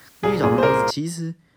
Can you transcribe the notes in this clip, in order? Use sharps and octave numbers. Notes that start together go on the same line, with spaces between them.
C2 G#4
A#2 G#4
C5
A#3 A#4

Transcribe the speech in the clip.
另一个角度就是，其实